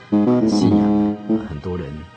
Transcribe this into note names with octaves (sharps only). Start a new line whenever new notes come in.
G#2
B2
A2
G#2
F#2
G#2
A2